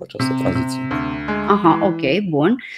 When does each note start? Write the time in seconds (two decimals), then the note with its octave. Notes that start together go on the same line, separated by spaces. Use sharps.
0.20 C3
0.55 C3
0.91 D2
1.28 G#3
1.64 E3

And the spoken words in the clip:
această tranziție. Aha, ok, bun.